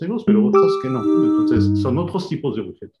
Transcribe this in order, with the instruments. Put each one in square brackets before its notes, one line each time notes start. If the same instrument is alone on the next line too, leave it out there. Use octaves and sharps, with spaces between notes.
[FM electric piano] G#3
G4 D6 E6
[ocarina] D#4
[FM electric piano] G2